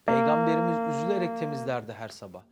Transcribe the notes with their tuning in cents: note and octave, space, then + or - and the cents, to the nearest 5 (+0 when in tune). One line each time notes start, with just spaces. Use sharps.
A#3 -25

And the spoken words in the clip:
Peygamberimiz üzülerek temizlerdi her sabah.